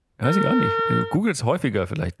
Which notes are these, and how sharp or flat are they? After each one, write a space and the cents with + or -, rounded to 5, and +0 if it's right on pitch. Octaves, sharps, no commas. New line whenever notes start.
A#4 -35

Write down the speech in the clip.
Weiß ich auch nicht. Google es häufiger vielleicht.